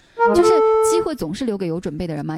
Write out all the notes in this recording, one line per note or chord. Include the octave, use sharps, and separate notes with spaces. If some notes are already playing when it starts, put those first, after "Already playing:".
A#4
G#3
F4
A4